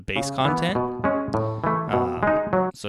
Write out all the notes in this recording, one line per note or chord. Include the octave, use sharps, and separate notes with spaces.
C#3
E3 B3
B2
G#3 C#4
A2
E3 A3
B2
G#3 D#4
F#3